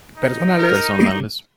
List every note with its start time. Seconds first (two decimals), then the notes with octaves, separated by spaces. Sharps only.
0.18 D#4
0.58 A#4